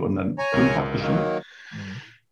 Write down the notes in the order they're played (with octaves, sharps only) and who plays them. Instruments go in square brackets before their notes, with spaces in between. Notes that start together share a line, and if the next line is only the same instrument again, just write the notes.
[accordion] C#5 G#5 A#5
[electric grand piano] C#2 A#4
[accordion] D#3 F#3 A#3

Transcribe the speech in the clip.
online unpraktisch sind. Mhm.